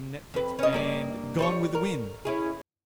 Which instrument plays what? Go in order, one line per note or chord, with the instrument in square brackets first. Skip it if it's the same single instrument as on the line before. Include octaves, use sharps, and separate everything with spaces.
[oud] F2 B4
C#4 D#5
G2 A#3 D5
G3 C5 C#5
A#4
C#4 E4 G#4